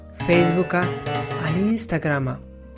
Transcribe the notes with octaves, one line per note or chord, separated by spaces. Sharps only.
C#3
D3
C#3
D3
C#3
C#3
C#3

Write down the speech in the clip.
Facebooka ali Instagrama.